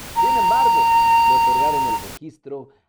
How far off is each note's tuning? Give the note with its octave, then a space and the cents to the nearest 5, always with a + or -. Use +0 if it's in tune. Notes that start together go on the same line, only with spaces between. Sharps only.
A#5 -15